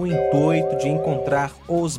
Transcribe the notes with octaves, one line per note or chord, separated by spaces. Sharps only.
G4 C5 C#5 D#5 F#5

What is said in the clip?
o intuito de encontrar os